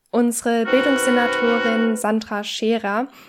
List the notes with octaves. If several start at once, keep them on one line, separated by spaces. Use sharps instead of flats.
C4 D#4 F#4 A#4 B4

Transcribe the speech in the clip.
Unsere Bildungssenatorin Sandra Scherer